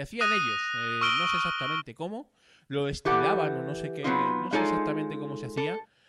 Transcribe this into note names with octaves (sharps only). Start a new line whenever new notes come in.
D#6 F#6 A#6 D#7
C#6 E6 F6 D7 G7
E3 G4 A4 F#5
F#3 A3 B3 C4 D#4 F4
G#3 D#4 F4 A4 C#5 G#5
A4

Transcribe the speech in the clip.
hacían ellos. Eh, no sé exactamente cómo, lo destilaban o no sé qué, no sé exactamente cómo se hacía.